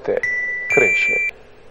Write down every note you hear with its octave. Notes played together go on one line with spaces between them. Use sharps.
B6
D7